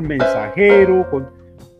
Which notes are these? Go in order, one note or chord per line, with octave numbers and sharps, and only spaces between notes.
C#4 B4 C5 E5
A#3 C5 C#5